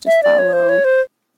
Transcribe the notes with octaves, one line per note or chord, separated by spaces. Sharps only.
E5
D5
C#5
C5
C#5
C5